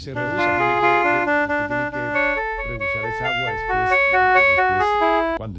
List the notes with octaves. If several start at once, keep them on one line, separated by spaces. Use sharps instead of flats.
D4
F4
G#4
F4
D4
D4
D4
D4
D4
C#5
A4
C#5
C#5
A4
F5
A4
F#4
C#5
F#4
C#5
F#4
G#4
E4